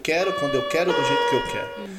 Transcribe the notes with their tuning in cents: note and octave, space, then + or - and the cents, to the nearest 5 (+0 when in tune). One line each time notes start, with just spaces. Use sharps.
D5 -30 C#6 +35
A#4 +40 C#5 +10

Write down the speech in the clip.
quero quando eu quero do jeito que eu quero.